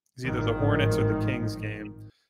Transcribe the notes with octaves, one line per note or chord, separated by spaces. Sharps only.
G#1 A2 D#3 F3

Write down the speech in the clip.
either the Hornets or the Kings game,